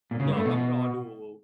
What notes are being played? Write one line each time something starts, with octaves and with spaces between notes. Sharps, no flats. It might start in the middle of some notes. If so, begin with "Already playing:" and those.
A#2
C#3
G2
A3
B2